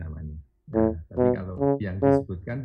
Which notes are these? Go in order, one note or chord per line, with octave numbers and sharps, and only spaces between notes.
A2
B2
C#3
C#3